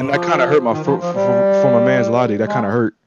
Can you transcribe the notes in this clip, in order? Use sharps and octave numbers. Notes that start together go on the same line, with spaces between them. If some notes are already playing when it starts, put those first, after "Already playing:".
F3
D#3
F3
F3
G3
G#3